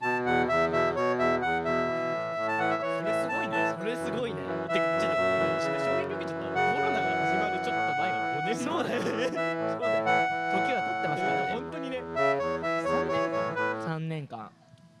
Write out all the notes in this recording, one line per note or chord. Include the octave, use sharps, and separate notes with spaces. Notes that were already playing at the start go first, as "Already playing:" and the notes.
B2 A5
E2 F#5
E2 E5
B2 E5
B2 C#5
E2 E5
E2 F#5
B2 E5
E3
A2
A2
A5
E3 F#5
E5
E3 C#5
A2 E5
A2 A5
E3 A5
E3
F#2
F#2
E3
E3 E5
F#2
F#2
E3
C#3
F#2
E3
F#2
C#3 F#5
F#2
E3
F#2
E3
A2
A2
E3
E3
A2
A2
E3
E3 E5
A2
A2 E5
E3 F#5
E3
A2
A2
E3
C#3
E2
E3
E2
C#3 E5
E2 C#5
E3 E5
E2 C#5
E3 C#5
A2 C#5
A2 B4